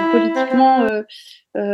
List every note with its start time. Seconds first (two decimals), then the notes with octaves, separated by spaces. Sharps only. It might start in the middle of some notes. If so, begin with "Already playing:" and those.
Already playing: E4
0.36 C4
0.51 C4